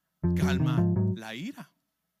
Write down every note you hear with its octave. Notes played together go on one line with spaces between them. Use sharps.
F2 F3
F2 F#3
C3 D#3
G#2 F3
G#2 F#3